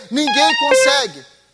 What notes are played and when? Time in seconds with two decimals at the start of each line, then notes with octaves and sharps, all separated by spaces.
0.27 G#5
0.42 G#5
0.50 A#5
0.71 C5